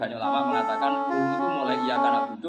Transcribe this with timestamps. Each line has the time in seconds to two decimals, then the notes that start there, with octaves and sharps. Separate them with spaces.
0.23 C#4
0.51 A4
0.80 C#4
1.10 F4
1.38 C#4
1.67 A4
1.95 C#4